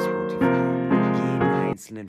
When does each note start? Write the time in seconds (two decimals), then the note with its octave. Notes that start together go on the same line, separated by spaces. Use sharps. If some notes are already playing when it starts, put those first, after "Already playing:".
Already playing: D#3 F#3 A#3 C5
0.41 C3 F3 A#3 A#4
0.90 C3 F3 G#3
1.41 C#3 F#3 A#3 G#4